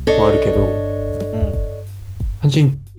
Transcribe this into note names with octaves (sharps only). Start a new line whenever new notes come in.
D4 A4 C#5 D#5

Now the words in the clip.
はあるけど、うん。単純に